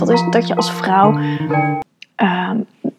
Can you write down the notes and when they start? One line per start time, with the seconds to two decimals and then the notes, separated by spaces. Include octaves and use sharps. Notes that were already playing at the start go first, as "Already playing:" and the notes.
Already playing: F3
0.10 G4 A#4 F5 A#5
0.57 A#4 F5 A5 C6
1.03 D3 A#4 F5 A5 C6
1.40 D#3
1.49 D3 D#4 A#4 D5 G5